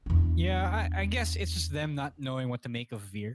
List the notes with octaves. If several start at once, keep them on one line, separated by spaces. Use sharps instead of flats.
E2 D4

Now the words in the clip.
Yeah, I, I guess it's just them not knowing what to make of Veer.